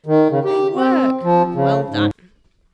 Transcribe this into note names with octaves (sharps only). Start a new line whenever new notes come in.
D#3
C#3
G4
C4
F3
C#3
G#2